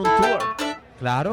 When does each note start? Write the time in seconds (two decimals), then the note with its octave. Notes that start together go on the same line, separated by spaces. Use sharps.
0.04 E4 A4
0.23 G4 E5 G5
0.40 A3
0.59 D4 A4 E5